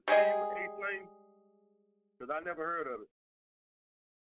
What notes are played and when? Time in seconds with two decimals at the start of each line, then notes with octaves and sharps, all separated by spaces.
0.08 G3 G#3 G#4 D#5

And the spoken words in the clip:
PUA plane? Because I never heard of it.